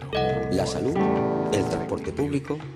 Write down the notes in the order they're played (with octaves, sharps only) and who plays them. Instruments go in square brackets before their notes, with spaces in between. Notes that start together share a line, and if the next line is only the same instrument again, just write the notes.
[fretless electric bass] C2 F2 [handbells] A4 D#5 F#5
[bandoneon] E2 [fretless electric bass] C#3 [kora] G3 A3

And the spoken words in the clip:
la salud, el transporte público,